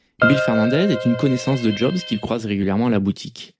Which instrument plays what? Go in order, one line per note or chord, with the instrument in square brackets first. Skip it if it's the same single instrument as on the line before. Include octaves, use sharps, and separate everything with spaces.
[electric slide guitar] C5 [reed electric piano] D#5 F6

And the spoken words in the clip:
Bill Fernandez est une connaissance de Jobs qu'il croise régulièrement à la boutique.